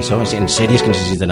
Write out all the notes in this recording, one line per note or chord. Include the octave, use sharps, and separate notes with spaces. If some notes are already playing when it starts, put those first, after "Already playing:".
Already playing: B2 B4
G3
D3
F#3
G2 C#5
B4
F#3 A4
B4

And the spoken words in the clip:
això, en sèries que necessiten